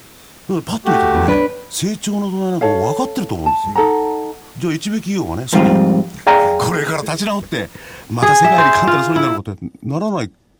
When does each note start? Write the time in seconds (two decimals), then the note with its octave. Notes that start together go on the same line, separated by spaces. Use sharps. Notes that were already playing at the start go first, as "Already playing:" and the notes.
0.86 A3 F#4 G4
1.15 E2
1.28 D4 B4
2.61 A4 C#5 F5
3.46 A5
3.75 D#4 A4 F#5 A#5
5.53 G#2 F3 G3 C4 F4
6.27 G#4 D5 F5 G5 G#5 A#5
8.22 G#4
8.44 E5
8.58 C5
8.87 F4
9.16 E4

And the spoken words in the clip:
だパッと見たらね、成長の度合いなんかもう分かってると思うんですよ。じゃあ一部企業がね、ソニー。これから立ち直って、また世界に簡単なソニーになるかってならない